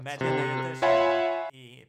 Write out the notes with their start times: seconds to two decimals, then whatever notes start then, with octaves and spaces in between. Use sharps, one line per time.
0.21 C3
0.82 F4 C#5 E5 F#5 G#5 B5